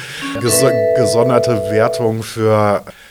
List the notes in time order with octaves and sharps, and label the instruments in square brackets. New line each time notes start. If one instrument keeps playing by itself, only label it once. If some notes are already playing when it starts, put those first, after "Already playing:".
[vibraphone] C#4
A4 B4 E5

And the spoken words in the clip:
ges gesonderte Wertung für,